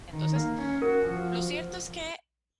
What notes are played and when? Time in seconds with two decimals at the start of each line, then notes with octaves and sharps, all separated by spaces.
0.13 D#3
0.36 A#3
0.58 C#4
0.82 F#4 A#4
1.05 F3